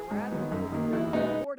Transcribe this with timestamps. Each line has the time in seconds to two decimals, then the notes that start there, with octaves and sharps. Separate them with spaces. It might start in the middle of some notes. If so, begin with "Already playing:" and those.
Already playing: G#4
0.11 G#2
0.31 D#3 F#3 B3
0.52 F#2
0.72 D#3 A#3
0.93 E2 E4
1.13 B2 G#3 B3 D#4